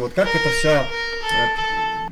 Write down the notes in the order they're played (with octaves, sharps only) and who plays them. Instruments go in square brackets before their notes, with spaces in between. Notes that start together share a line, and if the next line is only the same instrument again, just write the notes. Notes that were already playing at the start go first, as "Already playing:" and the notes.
[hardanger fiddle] A#4
A#4
A4
A4